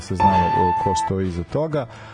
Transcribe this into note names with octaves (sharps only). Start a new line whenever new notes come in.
A5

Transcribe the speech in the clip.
se znalo ko stoji iza toga.